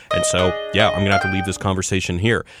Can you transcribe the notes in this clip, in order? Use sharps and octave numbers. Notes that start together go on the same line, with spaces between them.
D#5
D4 G#4 D#5
D#5
F5
G5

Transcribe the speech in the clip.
And so, yeah, I'm going to have to leave this conversation here.